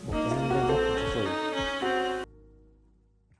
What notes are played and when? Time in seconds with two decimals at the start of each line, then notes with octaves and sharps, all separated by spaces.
0.12 A#3 D#4
0.31 F4
0.41 A#3
0.50 F#4
0.69 C4 A4
0.97 C#4
1.26 D#4
1.55 C#4
1.82 C4 F#4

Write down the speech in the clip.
もう全然もっと細い。